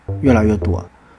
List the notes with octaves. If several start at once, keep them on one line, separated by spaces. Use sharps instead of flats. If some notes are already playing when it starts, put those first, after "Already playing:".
G2
F2
E2
F2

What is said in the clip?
越来越多。